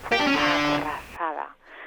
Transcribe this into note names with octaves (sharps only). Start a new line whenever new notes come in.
G4
D4
C#4
D3